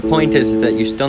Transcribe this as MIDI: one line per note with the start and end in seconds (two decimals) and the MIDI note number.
0.04 0.97 45